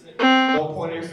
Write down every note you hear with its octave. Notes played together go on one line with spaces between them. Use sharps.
C4